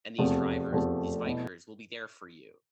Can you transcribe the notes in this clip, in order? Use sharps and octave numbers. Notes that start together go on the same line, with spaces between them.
F1 E2 C3 F3 A3
F1 E2 C3 F3 A3
B2 B3 E4